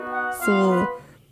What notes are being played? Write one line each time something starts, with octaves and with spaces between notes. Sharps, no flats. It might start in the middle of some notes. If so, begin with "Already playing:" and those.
Already playing: B3 D#4 F#4
F#5
B3 F4 F5
B4